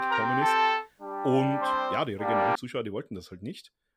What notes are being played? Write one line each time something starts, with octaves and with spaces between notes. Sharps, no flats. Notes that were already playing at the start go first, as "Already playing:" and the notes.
Already playing: C4 G4
A#4 A#5
A4 A5
G3 D4 G4
C4 C5
G3 A#3 D4 G4